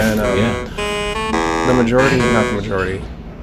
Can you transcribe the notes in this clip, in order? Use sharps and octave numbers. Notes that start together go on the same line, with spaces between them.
B2
G#3
A3
E2
A2
B2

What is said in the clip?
And, um, yeah. The majority, not the majority,